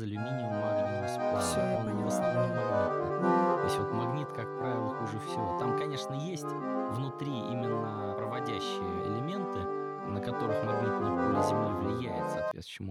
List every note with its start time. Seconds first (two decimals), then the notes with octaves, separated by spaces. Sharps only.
0.16 B2 F5 G#5
0.43 G#5
0.51 G#3 B3 D#4 D#5 G5
0.75 G#5
0.84 B2 D#5 G5
1.01 F5 G#5
1.18 G#3 B3 D#4 D#5 G5
1.35 D5 F5
1.43 G#5
1.51 B2 D#5 G5
1.85 G#3 B3 D#4
2.10 F5
2.20 B2 D#5 G5
2.36 C5 D#5
2.53 G#3 B3 D#4 C5 D#5
2.70 B4 D5
2.87 D3 G4
2.98 F4
3.09 G4
3.20 F3 C4 F4 G4 B4
3.48 G#4
3.54 D3 G4 B4
3.88 F3 C4 F4
4.22 D3
4.56 F3 C4 F4
4.90 D3 G4 B4
5.13 G4
5.24 F3 C4 F4
5.36 F4
5.49 F4
5.57 D3 G4
5.91 G#3 C4
6.25 D3
6.42 F4 G#4
6.59 G#3 C4 G4
6.76 F4 G#4
6.93 D3
7.27 G#3 C4
7.61 D3 G4
7.71 F4
7.82 G4
7.95 G#3 C4
8.28 D3 G4
8.62 G3 B3
8.95 D3
9.30 G3 B3
9.64 D3
9.97 G3 B3
10.31 D3 G4 B4
10.48 C5 D#5
10.65 G3 B3 G#4 C5
10.82 G4 B4
10.99 F2 F4 G#4
11.16 G4 B4
11.32 D3 F3 G#3 B3 F4 G#4
11.50 G4
11.66 F2 F4 G#4
11.83 G4 B4
12.01 D3 F3 G#3 B3
12.17 C5 D#5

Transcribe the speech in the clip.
алюминиевого магниевого сплава. Все, Он поняла, в основном да. не магнитный. Угу. То есть вот магнит, как правило, хуже всего. Там, конечно, есть внутри именно проводящие элементы, на которых магнитное поле Земли влияет соответствующим